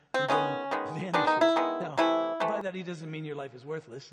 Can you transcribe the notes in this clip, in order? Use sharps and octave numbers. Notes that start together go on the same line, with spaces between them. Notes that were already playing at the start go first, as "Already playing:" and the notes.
C4
D#3 G#3 B3 C#4
D#3 G#3 B3
D#3 G#3 B3 D4
D#4
E4
D#3 G#3 B3
C3 E3 A3 E4
C3 E3 A3